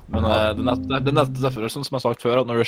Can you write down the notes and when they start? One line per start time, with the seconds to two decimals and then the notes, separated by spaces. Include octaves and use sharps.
0.13 F2 G#3
0.57 C4
1.00 C3